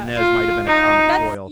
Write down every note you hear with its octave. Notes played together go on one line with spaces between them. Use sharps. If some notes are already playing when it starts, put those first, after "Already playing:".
F4
D#4